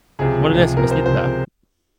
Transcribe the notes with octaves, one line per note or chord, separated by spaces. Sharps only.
C#2 C3 F3 G#4
C#2 C3 F3
C#2 C3 F3 A#4
C5
C#2 C3 F3 C5